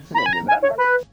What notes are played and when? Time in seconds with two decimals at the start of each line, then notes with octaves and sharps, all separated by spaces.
0.14 A#5
0.18 B5
0.26 G#5
0.33 A#5
0.48 G#5
0.63 C#5
0.78 B4